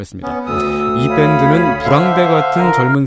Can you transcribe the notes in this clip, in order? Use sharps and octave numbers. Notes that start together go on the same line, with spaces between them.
B3 C#4
D2 D#6 E6
C#5 F5 B5
D3 C5 E5 F5
F4 A#4 F6